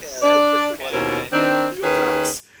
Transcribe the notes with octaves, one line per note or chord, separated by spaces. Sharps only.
D4 D5
D#2 B2 C#4 E4 A#4 C5
D#3 C4 D4
D#2 D#3 C#4 G#4 B4